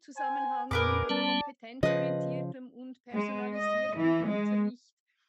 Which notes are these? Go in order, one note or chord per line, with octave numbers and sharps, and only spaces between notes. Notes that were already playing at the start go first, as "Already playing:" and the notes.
C5 G5 G#5
F2 A#2 B3 D4 G#4 A#4 B4 D6
G3 B3 C#4 D5 A5
C#3 F3 B4 D#5
G#3
D#5
E3
G#3